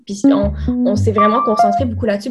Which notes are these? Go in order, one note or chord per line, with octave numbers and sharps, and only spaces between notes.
C#4
D2
B3
G2
D6
F5
F#2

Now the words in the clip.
Puis on, on s'est vraiment concentré beaucoup là-dessus.